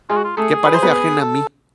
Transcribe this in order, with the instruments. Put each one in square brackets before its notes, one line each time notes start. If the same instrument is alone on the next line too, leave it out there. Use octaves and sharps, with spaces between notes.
[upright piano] G#3 G#4 [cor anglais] F4
[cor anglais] F#4
F4
[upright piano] A3 A4 [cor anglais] G#4
[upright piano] B4
C5
B3 B4
[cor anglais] A4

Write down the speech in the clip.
Que parece ajena a mí.